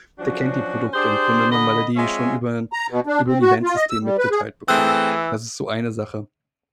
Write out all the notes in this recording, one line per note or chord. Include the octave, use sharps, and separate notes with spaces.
F3 F#3 C#4 D4 F#4
D4 G4 G#4 C5
D3 D#5 B5
G#3 C4 F4 C#5 E5 G#5
A#5
B2
D4
C4
F#4
F4
D#5
E6
G3
B4
G#4
E3 A3 C4 G#4 E6 F#6